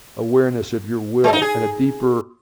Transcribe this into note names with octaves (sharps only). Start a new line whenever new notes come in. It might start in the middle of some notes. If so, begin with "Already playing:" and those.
G#3
D#4
G#4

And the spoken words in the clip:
awareness of your will and a deeper